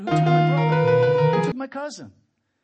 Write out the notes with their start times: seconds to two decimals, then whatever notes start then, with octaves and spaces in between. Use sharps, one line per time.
0.07 F4
0.11 D#3 D#4
0.26 F4
0.57 A#4
0.72 B4
0.84 A#2 B4
0.96 B2
1.03 B4
1.08 D3
1.18 D#3 A#4
1.33 F3 G#4